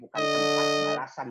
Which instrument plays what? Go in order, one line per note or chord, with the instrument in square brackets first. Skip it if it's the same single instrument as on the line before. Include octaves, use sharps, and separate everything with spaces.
[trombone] D3 [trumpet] D#5